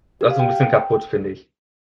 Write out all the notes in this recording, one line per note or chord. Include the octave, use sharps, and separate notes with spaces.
G4
F5
G5